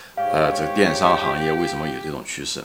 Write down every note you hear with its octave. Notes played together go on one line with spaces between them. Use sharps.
G#2 G4 C#5 F5